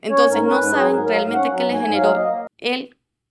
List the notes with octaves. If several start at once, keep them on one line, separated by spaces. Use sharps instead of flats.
C#4 C#5
G#2
A#4
C#4
B4
G#2
F#3 G#4
G#2 A#4
F#3
G#2 F5
C#4 F#5
F#3
G#2
G#5
G#2
F#3 F5
A#3
D#5
A#3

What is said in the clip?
Entonces no saben realmente qué le generó el,